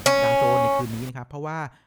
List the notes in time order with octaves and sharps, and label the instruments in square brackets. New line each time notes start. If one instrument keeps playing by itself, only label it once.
[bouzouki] C#4